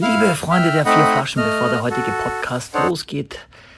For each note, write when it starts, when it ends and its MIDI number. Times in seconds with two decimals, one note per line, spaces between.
0.03 0.33 64
0.03 0.33 77
0.03 0.33 89
0.51 0.80 76
0.51 0.80 79
0.51 0.80 89
0.85 1.19 57
0.85 1.19 60
0.85 1.19 63
0.85 1.19 75
0.85 1.19 78
0.85 1.19 83
1.37 1.79 57
1.37 1.79 75
1.37 1.79 89
1.90 2.41 66
1.90 2.41 69
2.74 2.87 62
2.74 2.87 63
2.74 2.87 69
2.74 2.87 72
2.74 2.87 73
2.74 2.87 78